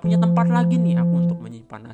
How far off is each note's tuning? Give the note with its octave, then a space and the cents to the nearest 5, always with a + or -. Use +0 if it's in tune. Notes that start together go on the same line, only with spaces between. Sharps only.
F3 -25